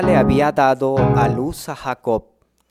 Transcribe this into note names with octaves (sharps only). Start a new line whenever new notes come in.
C#2 C#3 G#3 D#4 F#4
C#2 B2 G#3 B3